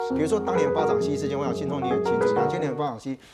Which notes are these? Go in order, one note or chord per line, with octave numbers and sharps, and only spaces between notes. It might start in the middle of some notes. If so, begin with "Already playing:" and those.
Already playing: F#4 A#4
F2
G#3
A#4
F#2 G#4 B4
G#4 B4
G#3 F#4 A#4
G#4
F#2
G#3
F#2
F#2
F#4
F#2 G#4
F#4 A#4
G#3
G#4 B4
D3 F#4 A#4
D3